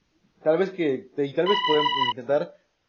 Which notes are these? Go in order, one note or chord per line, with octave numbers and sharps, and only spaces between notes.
B5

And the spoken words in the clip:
Tal vez que, y tal vez podemos intentar,